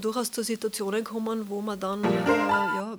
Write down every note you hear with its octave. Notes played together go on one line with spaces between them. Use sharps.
A#2 F3 G3
D4 A#4 C5 F5
A5 B5 F6